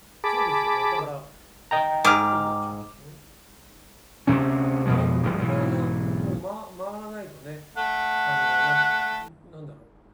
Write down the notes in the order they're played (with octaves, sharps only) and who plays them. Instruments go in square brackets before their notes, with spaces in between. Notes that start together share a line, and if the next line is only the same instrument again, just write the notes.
[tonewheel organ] G#4 A5 B5 D6
[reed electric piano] D#5 G5 A#5
[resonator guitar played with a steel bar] G#2 [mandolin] D6 F6
[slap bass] D2 C3 C4 C#4
F2 B2 F3 G#3
C#2 G2 F3 A#3
B1 G#2 E3
[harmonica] A3 F#5